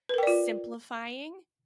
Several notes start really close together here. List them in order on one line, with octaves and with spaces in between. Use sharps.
B4 A#4 G5 D5 F4